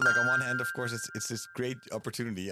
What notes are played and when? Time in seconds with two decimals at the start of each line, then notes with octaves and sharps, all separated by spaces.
0.02 F6 G6